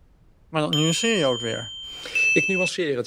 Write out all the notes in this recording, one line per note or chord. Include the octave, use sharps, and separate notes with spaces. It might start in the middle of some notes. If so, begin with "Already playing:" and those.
G7
E7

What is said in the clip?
Maar dat nuanceer je ook weer. Ik nuanceer het.